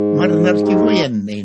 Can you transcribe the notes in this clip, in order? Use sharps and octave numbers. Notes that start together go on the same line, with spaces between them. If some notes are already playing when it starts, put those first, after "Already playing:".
Already playing: G#2
D#4 G4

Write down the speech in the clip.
marynarki wojennej.